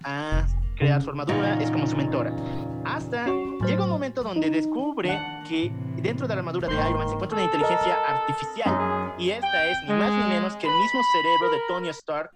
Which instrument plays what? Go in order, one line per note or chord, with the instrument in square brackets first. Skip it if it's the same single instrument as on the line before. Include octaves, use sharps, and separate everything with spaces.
[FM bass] F1
C#3
[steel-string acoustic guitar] E2 A#2 C#3 D#4
[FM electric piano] C#4 F#4 C#6
A2 F#3 C5
[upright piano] D#4
[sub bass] D#3 [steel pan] D4 F#5
[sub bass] A2 [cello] C3 E3
[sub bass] F1 [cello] G#2 A#3 [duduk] D#3 [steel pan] C5 C6
[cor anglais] A4
[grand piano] A#4 D#5
[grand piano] F#2 [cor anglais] D#4
[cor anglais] G#4
[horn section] G5
G#3
B5
A#4